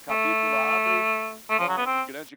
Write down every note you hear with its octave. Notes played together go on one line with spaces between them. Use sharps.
A3
A3
F3
F#3
B3
C4